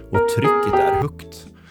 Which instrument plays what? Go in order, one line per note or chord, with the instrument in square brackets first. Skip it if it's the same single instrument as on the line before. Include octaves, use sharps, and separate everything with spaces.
[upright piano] A#4
G#4
G4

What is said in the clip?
och trycket är högt.